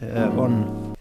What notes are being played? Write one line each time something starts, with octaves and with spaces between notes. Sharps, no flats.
G#2 F3 A#3 C#4 F#4